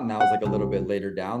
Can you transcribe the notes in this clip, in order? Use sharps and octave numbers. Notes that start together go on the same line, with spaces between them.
F#5
C2